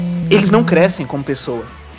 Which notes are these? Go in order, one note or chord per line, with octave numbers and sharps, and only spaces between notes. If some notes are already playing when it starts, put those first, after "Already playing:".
Already playing: F3
E3
E3
F3